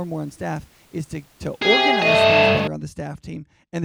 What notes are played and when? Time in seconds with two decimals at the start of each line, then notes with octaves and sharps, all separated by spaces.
1.62 C3 G4 G#4
2.02 G2 A3 D#5